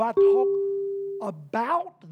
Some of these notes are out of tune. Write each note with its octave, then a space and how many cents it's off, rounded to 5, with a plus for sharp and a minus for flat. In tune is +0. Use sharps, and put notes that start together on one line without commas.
G4 +15